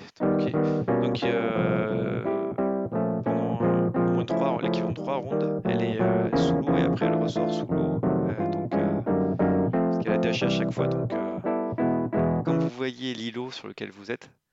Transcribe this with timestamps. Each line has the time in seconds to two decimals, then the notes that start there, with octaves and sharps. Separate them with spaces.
0.20 D#3 G3 B3 D#4
0.54 D#3 G3 B3 D#4
0.88 B2 G3 A#3 C#4 F4
1.22 B2 G3 A#3 C#4 F4
1.55 C2 A#2 F3
1.90 C2 A#2 F3
2.24 G3 C4 E4 G4
2.58 G3 C4 E4 G4
2.92 A#2 F3 A3 C#4
3.26 A#2 F3 A3 C#4
3.60 A#2 F3 G#3 C4
3.94 A#2 F3 G#3 C4
4.29 C#3 F3 A3 C#4 E4
4.62 C#3 F3 A3 C#4 E4
4.97 D#3 G3 A#3
5.31 D#3 G3 A#3
5.65 A#2 F#3 A3
5.99 A#2 F#3 A3
6.33 E2 C#3 F3 A#3 C#4
6.67 E2 C#3 F3 A#3 C#4
7.01 E3 A3 D4 F4
7.36 E3 A3 D4 F4
7.69 F2 C3 D#3 F#3 A3
8.03 F2 C3 D#3 F#3 A3
8.37 G2 E3 G#3 C#4 F4
8.71 G2 E3 G#3 C#4 F4
9.06 F#2 D3 G3 A#3 D#4
9.39 F#2 D3 G3 A#3 D#4
9.73 F3 A3 C4
10.07 F3 A3 C4
10.42 C2 C3 E3 G3
10.77 C2 C3 E3 G3
11.10 G3 B3 E4 A4 D5
11.44 G3 B3 E4 A4 D5
11.78 E2 B2 G#3 B3 E4
12.13 E2 B2 G#3 B3 E4
12.47 C#3 E3